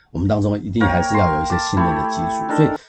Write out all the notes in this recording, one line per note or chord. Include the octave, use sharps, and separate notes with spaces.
A#3 A#4 C#5 G5
C6
A5 D6
A3 E4 G4
D4 D#4 A4 A#4